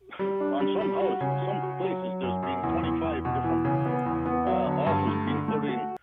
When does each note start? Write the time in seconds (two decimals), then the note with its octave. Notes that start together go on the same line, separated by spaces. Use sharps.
0.19 G3
0.40 D4
0.60 G3
0.81 G3
1.01 F#4
1.21 C#3
1.42 F#4
1.62 F#4
1.82 F#3
2.02 F#3
2.23 F#2
2.43 F#2
2.63 E2
2.83 E2
3.04 E2
3.25 B2
3.44 E3
3.65 C#3
3.86 B3
4.06 E2
4.26 B3
4.47 F#3
4.66 D3
4.86 G2
5.07 A3
5.27 D3
5.48 A3
5.68 F#4